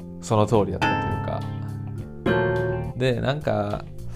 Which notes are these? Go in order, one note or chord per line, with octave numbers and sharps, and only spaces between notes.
G#2 C#3 G#3 C4 D#4 A4
D#1 A#2 F3 A3 A#3 F#4 C#5 G6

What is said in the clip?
その通りやったというか。でなんか